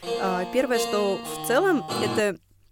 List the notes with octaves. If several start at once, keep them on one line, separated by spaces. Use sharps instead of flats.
F3 A#3
A#3 F5 A#5 C6
D#3
A#1 G#2 B2 D4 E4 D5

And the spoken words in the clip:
А, первое, что в целом это